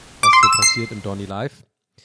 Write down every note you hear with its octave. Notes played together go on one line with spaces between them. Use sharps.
D6
C6
E6
E7
C7